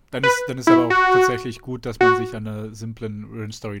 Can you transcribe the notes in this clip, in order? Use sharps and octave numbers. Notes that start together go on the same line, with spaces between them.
B4
E4
F#4
F#4